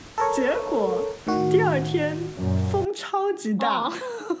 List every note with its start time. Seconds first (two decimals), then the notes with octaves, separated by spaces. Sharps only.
0.18 A4 A#4 C#5
1.27 A2 D#3 F#4
2.35 F#2 A#2